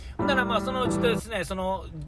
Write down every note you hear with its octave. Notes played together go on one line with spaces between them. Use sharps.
A2 G3 B5
A2 E3 G3 A5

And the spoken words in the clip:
んならまあそのうちとですね、その、